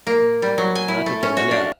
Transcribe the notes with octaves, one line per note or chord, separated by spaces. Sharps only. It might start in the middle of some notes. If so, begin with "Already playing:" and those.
A#3
G3
F#3
G#5
E4
A3
C#4
F#4
D4